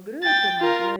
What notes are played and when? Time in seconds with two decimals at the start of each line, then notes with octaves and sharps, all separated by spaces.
0.23 G5 A6
0.60 F4 A#4